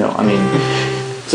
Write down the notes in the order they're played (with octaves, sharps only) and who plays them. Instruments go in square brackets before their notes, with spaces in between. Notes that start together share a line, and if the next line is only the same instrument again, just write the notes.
[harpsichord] C2 [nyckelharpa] G4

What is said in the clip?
know, I mean, it's